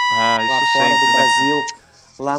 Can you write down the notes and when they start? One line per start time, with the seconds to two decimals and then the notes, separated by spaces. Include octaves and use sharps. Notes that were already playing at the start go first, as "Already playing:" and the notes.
Already playing: B5
0.39 A#5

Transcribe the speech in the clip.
Ah, lá fora sempre, do né, Brasil, lá,